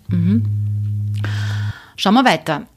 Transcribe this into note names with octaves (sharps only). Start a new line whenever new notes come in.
G#2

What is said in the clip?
Mhm. Schauen wir weiter.